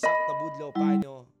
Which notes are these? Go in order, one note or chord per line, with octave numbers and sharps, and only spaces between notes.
D#5 B5
G3 E4 F#5